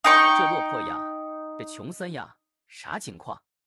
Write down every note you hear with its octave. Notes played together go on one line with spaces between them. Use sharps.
D#4 G5 C#6